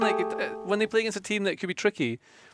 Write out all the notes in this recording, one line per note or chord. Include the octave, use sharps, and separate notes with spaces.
A3 G4 G#4